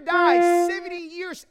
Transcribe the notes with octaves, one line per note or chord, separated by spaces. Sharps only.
F4